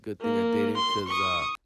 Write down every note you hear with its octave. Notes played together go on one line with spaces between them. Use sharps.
A#3
C6
C#6 D#6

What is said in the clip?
Good thing I didn't, cause uh,